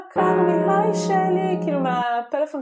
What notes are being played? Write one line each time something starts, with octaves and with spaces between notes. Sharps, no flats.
F3 F#3 G#3 D#4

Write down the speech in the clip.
כרמי, היי שלי, כאילו מהפלאפון